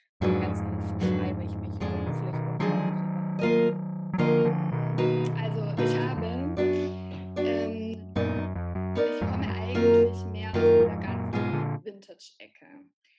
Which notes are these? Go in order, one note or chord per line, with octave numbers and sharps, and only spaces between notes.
F2 G#2 D3 F#3 D4 F#4 B4
D3 F#3 D4 F#4 B4
F2 G#2 D3 F3 G#3 D4 G#4
B2 D#3
B2 D#3
D3 D#3 F3 F#3 G#3 D4 G#4
A#3 F4 A#4 D#5
F#3
D3 F3 A#3 F4 A#4 D#5
D3 F3
B2 D#3
A#3 D#4 F#4 B4
A#2 D3 A#3 D#4 F#4 B4
F2
F#2 B3 D4 F#4 D5
B3 D4 F#4 D5
F#2 A#2 B3 D#4 A#4 D5
F#2
F2
F#2
B3 D#4 A#4 D5
F2 G#2
F#2
D#3 A#3 F4 A#4
F#2 D#3 A#3 F4 A#4
F2 G#2
F#2 A#2
G#2 B2 G#3 B3 F4 G#4
A#2 D3